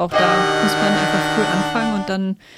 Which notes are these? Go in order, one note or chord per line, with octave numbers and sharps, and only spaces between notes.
B2 D#3 D4 G4 D#5 F#5